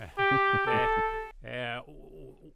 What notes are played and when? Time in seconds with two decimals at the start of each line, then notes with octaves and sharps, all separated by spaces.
0.18 G4
0.67 A4